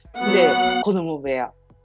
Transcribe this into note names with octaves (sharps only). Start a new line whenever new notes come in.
F#3 B3 F#5